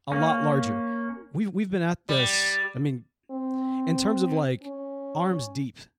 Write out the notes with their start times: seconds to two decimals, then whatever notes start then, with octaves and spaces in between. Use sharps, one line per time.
0.12 A#3 C#4
2.09 G3
3.31 C4
4.63 C#4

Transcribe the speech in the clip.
a lot larger. We've we've been at this i mean in terms of like arms deep